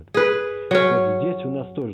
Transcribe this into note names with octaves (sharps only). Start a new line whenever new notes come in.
G#4 B4
F#3 C#4